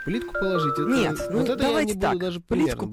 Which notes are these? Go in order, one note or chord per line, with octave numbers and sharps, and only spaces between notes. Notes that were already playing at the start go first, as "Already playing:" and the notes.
Already playing: G6
F4
D5 F6
A#4 D6
E6
F4
F6
F4
D5
A#4